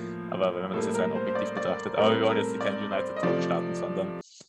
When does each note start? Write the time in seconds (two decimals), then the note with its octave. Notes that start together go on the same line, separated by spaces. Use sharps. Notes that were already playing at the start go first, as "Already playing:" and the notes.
Already playing: A2 F3 A#3
0.74 A2 G3 A#3 A4
0.94 A#4
1.15 C5
1.28 C5
1.35 D5
1.57 D5
1.98 A2 G3 C4 A#4
2.24 A4
2.29 A#4
2.61 D5
2.92 C5
3.16 D#5
3.23 C3 F3 A3 D5